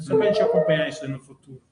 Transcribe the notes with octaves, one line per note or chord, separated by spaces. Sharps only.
A4
D#5
E5
A#4
D#5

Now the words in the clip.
Só hum. para a gente acompanhar isso no futuro.